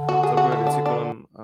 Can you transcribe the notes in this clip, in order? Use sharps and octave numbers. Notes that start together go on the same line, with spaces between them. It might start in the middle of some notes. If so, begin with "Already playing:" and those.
Already playing: D3
F#4
G#4
F#4
E4
D4
D4